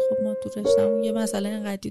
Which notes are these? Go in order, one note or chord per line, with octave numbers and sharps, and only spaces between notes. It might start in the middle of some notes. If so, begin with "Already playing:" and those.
Already playing: C5
A#4 C#5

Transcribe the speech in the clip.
خب ما تو رشتهمون یه مسئله انقدری